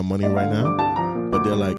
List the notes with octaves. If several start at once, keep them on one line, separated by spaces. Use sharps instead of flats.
A1 D5
F5
D3
G2
D6
C2 A5
F3 A#5
A#2
D2 D6
G3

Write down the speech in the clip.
of money right now, but they're like